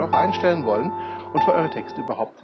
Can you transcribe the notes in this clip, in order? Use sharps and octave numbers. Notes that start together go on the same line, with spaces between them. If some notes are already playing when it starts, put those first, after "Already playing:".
Already playing: G2 F3 A3
A5
A5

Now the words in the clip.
auch einstellen wollen und für eure Texte überhaupt